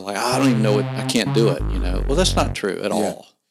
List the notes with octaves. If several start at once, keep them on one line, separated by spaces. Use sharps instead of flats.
C3
C#3
G#1
F#1